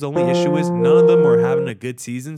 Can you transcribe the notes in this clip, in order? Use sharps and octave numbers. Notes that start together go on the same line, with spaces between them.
F3
A#4